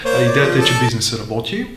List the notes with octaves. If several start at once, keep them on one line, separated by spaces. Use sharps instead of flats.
A#3 C5 C#5
D5
F3
A4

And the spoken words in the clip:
Идеята е, че бизнесът работи.